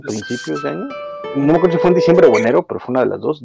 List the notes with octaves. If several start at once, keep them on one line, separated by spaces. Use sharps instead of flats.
G6
E6
D5
A4
B4
A4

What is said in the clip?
principios de año. No me acuerdo si fue en diciembre o enero, pero fue una de las dos,